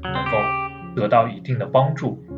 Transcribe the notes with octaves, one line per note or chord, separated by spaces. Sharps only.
F#3
C4
G4